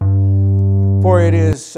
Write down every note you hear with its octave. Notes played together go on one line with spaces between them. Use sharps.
G2